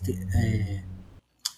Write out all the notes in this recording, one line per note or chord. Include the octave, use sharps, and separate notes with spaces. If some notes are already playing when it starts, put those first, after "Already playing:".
Already playing: F#2
F#2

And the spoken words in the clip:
É,